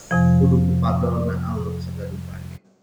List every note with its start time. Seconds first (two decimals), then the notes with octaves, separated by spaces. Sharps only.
0.11 F2 C3 F3